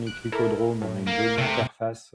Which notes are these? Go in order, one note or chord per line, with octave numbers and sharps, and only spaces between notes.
F#6 D7
E4 A4 A#4
A2
A#3
C3 A3 F#6